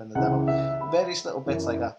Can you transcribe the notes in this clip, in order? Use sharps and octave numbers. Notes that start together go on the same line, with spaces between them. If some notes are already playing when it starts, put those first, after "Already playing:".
C#2 C#3 E3 F#5
E5
B5
F#2 E3